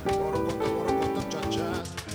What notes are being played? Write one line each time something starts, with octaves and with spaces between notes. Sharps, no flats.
G3 G4
A2 B4
A2 A4
C#4 G4
G3
A2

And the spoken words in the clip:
Borocoto, borocoto, chachas.